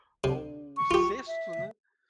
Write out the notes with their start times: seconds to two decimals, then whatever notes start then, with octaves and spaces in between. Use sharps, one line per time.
0.24 C3
0.77 C#6
0.91 F4 G4
1.27 E5